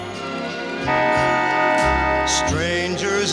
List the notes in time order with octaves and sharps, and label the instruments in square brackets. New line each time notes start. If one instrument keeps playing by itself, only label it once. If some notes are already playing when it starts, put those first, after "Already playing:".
[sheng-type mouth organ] D#4 D#5 F#5 A5 B5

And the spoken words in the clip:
Strangers